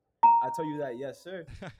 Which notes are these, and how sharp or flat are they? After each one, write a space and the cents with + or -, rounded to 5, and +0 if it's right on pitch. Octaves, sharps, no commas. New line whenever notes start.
A#5 +0